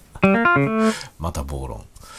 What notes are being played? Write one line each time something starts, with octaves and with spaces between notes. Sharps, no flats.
G3
A#3
F4
C#3
A3